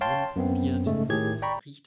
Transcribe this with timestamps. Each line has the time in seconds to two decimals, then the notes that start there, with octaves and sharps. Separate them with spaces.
0.01 C#5 F5 G5 A5 C6
0.36 F#2 B3 C4
0.85 G#2 C#3 G#3 A3
1.09 A2 D#3 G4 G#4 G#6
1.42 D5 G5 A#5 B5 C#6